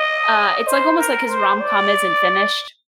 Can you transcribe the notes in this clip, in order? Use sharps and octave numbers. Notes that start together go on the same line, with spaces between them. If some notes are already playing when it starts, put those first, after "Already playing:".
Already playing: D#5
C5
A#4
C5
D5